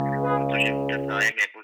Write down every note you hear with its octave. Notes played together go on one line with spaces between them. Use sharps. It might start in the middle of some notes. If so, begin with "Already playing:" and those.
Already playing: C#2 C#3
G#4 B4